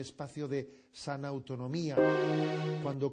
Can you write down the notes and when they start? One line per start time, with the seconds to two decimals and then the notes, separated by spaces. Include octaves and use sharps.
1.97 D#3 D#4 F#4 G4 C5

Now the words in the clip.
espacio de sana autonomía, cuando